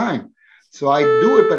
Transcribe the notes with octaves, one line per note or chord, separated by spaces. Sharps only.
A4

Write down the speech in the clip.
time. So I do it, but